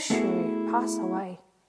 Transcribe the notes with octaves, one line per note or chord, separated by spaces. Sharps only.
A3 B3 E4 F#4 G#4 A4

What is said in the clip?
she passed away,